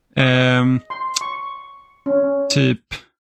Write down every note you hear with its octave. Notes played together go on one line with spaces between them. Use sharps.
D#5
C6
C#6
C#4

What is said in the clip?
ehm, typ